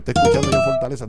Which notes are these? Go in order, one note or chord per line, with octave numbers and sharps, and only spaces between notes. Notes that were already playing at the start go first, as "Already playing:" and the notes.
F5
A#4
G#4
D5
E5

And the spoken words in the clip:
esté escuchando allá en Fortaleza,